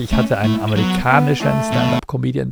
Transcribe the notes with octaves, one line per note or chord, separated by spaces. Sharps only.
A3 C#4
A3 E4
F#3 B3
B3
A3
B2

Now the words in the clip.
ich hatte einen amerikanischen Stand-up-Comedian